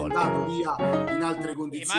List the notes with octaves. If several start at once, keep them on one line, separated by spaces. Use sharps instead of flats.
G#4
F#2 C#3 E3 A#4
F#2 C#3 F#3 C#4 C#5
D#4 D#5
E4 E5
D#3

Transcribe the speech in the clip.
È andato via in altre condizioni.